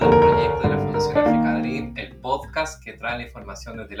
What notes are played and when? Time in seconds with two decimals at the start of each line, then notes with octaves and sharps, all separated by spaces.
0.01 F1 D#2 D3 A#4
0.12 A#4
0.22 A#4
0.32 A#4
0.64 G#1 G2 D3
0.94 A#4
1.15 D4
1.26 D#3 A#3